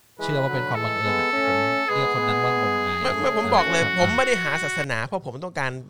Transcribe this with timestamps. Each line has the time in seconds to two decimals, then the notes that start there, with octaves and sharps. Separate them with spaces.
0.18 E3 G#3 B4
0.47 D3 F#3
0.75 E3 G#3 A4
1.03 G#3 B3
1.32 A3 C#4
1.88 G#3 B3 G#4
2.17 G#3 B3
3.01 A3 C#4
3.58 F#4